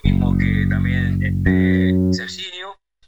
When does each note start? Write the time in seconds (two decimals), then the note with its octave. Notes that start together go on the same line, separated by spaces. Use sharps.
0.05 F#1
1.46 F#2